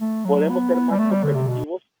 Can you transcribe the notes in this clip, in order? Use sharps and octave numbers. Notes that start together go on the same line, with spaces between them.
A3
F#3
B3
B3
G3
A3
G3
D3
C3
B2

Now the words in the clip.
podemos ser más competitivos